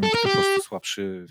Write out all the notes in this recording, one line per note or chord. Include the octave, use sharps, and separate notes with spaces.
A4
A#4
G4